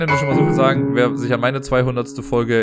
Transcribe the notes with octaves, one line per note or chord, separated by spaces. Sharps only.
C#5 B5 F#6 C7 C#7
D#3 F3 G#3
C#3